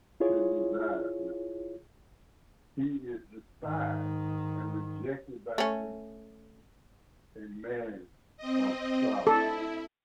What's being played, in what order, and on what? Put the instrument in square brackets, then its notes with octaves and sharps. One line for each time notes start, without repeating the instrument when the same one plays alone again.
[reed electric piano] E4 F4 G#4 C#5
[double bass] G#2 D#3
[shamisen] A3 C#4
[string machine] C4 D#5
[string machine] E4 [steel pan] A4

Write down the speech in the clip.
should desire him. He is despised and rejected by men, a man of sorrow